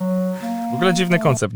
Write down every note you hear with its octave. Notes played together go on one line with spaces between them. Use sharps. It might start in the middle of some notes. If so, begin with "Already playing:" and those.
Already playing: F#3
A#3
A3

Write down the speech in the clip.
W ogóle dziwny koncept.